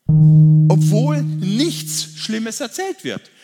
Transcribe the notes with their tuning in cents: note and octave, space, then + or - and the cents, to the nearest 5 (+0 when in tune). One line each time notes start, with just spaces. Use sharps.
D#3 -10